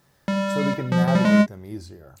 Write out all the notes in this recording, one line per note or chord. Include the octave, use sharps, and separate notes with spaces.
G3
F3
F3
G3
G#3